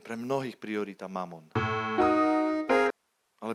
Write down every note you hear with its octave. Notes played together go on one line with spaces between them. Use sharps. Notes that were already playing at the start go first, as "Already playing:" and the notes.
A2
D#4 F#4 A#4 D#6
C4 G#4 A#4 F5